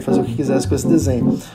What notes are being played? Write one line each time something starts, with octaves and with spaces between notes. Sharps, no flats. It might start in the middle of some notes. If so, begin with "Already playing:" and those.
G3 A#3 C#4 F#4
A#2
G3 A#3 C#4 F#4
F#2
C#3 F#3 A3 C4
F#2
C#3 F#3 A3 C4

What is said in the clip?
fazer o que quisesse com esse desenho.